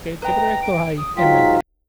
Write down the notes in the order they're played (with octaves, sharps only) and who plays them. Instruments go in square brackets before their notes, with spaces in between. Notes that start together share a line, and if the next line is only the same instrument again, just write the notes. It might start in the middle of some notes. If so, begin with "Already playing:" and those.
[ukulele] B4 D#5 G5 [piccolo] A#5
[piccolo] D7
D#6
[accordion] G#2 F#3 F4 [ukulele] G5 [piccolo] B6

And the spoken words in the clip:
¿Qué, proyectos hay en mente?